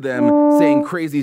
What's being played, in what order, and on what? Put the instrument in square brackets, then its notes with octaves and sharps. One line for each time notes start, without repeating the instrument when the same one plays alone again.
[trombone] D4